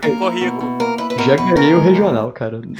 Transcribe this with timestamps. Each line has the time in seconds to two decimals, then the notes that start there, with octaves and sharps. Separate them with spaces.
0.03 A#3 A#4
0.22 E4
0.41 B2
0.60 B2
0.80 A#3 A#4
0.98 E4 B4
1.10 B4
1.18 B2 A#4
1.37 B2 B4
1.56 C#3 A#4
1.76 G#3
1.95 D#2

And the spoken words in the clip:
Ficou rico. Já ganhei o regional, cara.